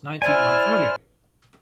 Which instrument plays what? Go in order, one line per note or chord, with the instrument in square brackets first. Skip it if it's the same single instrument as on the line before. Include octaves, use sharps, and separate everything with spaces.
[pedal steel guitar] E4 G#5 [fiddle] C5 F6 [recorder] D5